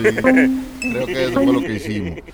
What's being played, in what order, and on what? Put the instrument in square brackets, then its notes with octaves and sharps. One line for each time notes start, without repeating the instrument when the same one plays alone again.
[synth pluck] C4
E7
C#4